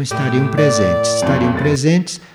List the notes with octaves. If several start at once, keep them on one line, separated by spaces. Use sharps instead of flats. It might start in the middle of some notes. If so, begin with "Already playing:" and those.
A2 G4
D5
B1 F2
F#1 A6